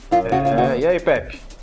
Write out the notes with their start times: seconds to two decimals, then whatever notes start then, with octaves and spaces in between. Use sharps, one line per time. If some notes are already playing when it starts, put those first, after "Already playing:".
0.11 F#2 F4
0.32 C#3 F#4
0.45 F4
0.52 D#2
0.58 F#4